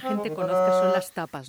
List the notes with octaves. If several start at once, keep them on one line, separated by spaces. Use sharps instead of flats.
C4
G#3
D#3
F#3
F#3